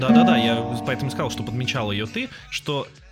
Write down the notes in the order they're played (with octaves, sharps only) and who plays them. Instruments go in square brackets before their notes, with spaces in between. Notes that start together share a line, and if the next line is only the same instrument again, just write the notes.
[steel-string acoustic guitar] G2 A3 A#3 D5 F5 F#5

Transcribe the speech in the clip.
Да-да-да, я поэтому сказал, что подмечал ее ты, что